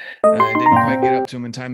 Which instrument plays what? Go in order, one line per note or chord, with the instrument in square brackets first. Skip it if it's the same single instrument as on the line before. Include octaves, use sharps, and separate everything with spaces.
[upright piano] A3 [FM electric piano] D#5
[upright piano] G4 [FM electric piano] C6
[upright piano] D#4 [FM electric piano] C6
[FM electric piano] A#5
[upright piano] A#2 [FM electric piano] G5
[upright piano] C4
G4